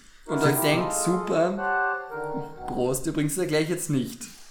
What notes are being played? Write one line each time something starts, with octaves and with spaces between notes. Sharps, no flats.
D#4 E4 F#4 A#4
C4 D#4 E4 G4
F4 G#4 A4 D#5
G4 C5 C#5 F#5 A5 F#6
D3 D#3 A#4
B2 D#3 F#3